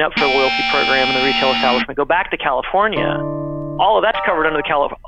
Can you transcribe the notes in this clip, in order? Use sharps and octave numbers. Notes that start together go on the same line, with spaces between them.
A#3 G5
D3 D4 E4 D5 D#5 C6
D5 G5 A#5 D6 E6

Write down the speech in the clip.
up for a loyalty program in the retail establishment, go back to California, all of that's covered under the Calif-